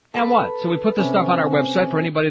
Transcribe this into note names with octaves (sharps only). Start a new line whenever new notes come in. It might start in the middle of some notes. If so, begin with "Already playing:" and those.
A4 B4 B5
C3 C#4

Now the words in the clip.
And what? So we put the stuff on our website for anybody